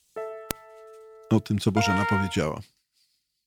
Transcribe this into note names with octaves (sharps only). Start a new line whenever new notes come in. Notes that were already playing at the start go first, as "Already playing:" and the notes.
A4 E5
A#4 F5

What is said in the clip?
o tym, co Bożena powiedziała?